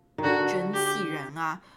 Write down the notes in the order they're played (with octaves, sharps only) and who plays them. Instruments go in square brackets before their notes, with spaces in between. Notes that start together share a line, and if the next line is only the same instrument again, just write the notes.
[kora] D#3
[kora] D3 [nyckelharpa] F#4
[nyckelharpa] G4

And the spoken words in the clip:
真气人啊！